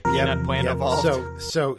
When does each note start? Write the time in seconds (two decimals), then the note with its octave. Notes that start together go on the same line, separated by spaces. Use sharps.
0.05 E2 C3 F3 A#4
0.92 A#4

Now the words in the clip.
peanut plant yep. evolved. So, so,